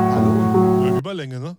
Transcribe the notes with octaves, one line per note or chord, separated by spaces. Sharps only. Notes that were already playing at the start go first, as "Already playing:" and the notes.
Already playing: A2 F#3 F#4 F#5
A2
F#3